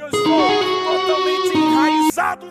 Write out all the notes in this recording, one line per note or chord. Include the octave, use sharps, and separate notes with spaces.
G#4
D#4
F#4
G#4
F#4
D#4